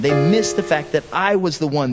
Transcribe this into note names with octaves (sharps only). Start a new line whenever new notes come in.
F4 G#4 D5